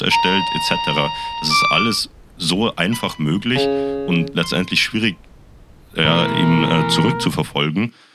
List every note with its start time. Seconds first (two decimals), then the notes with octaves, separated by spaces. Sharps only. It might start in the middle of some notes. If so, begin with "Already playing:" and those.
0.12 A#5
1.51 D6
2.93 B5
3.56 C#3
4.43 C6
6.05 B2 E3 A3 A#4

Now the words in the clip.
erstellt, etc. Das ist alles so einfach möglich und letztendlich schwierig ja, eben äh, zurückzuverfolgen.